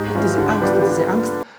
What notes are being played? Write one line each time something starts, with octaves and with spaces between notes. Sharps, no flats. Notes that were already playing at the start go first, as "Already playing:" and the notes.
Already playing: G#2 G4
E3 G#3 C#4 F4
D3 G4
G3 B3 D4 F4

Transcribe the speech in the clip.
und diese Angst. Und diese Angst